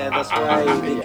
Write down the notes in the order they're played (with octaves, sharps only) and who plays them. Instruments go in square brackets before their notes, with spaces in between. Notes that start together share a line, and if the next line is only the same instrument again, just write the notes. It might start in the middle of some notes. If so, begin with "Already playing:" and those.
Already playing: [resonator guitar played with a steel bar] G#2
A#2
[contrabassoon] G#2
E2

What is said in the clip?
And that's why they Yeah.